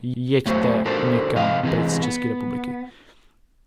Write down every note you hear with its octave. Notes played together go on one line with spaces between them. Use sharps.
F#3 A3 G4 C5 C#5
D4 F#4 G4 A4 A#4 C5
C3 F3 D#5 F5
C3 E3 F#3 G#3
B3